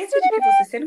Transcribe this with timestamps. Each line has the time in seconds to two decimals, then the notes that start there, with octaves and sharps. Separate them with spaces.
0.12 C#5
0.22 F#5
0.31 A4
0.41 G5